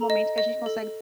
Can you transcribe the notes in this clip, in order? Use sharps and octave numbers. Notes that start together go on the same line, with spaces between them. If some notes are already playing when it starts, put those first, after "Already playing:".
Already playing: A4 A#5
D#5
D#5
A4